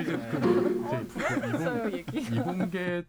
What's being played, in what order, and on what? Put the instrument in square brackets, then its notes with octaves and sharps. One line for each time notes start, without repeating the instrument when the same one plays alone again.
[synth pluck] F3 G3 A#3 F4 F#4 G#4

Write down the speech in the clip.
이제 그 이제 부러웠어요, 이공. 이공 계